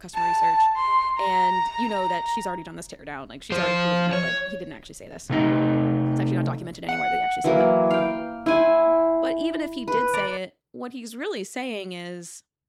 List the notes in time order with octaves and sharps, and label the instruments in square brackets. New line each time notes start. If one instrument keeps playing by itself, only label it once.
[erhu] A5
C6
A#5
[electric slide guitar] F3 C5
C#5
C3 A3 D#4
F#5
[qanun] E3 F#3 A#3
F5 G5
E4 C5 G#5
B4
D5 A#5